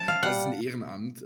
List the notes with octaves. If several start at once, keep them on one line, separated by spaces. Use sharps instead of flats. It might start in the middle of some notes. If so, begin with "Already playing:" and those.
Already playing: A5
F5
G3 F#5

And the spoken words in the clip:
Also es ist ein Ehrenamt.